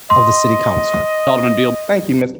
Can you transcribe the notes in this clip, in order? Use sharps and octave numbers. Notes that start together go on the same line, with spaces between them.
D#5 C6